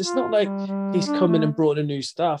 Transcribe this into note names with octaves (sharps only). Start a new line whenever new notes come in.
F4
G3
G3
D4
A3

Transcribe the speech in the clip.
It's not like he's come in and brought in new staff.